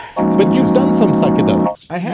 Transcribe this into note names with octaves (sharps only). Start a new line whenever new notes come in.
F3 G#3 A#3 C#4 D#4 F#4